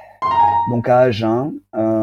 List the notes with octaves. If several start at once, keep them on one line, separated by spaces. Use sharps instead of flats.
C6
A#5
G#5
A#5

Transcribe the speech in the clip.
donc à Agen.